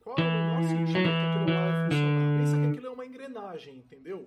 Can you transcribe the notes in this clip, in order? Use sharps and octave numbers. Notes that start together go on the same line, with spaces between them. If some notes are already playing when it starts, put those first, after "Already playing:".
E3
F#3
E3
E3
D3